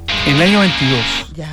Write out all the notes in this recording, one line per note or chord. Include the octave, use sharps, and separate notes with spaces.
G2 G#3
C#3 A#3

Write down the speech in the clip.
En el año 22,